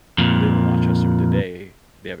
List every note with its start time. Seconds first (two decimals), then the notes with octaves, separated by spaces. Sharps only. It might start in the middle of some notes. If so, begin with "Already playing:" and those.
0.18 F2 A#2